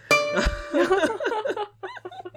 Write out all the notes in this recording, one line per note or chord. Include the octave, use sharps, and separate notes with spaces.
D5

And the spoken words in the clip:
然后